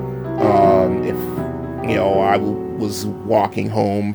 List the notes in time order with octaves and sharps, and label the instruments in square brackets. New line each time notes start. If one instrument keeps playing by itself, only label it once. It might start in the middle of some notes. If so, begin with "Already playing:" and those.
Already playing: [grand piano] C2 C3 F#3 B3
E4
G4
D#4 F#4
E2 B2 F#3 B3
E2 C3 E3 E4
E4
G4
D#4 F#4
A2 F#3 C4 F#4 A4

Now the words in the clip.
um, if you know, I w- was walking home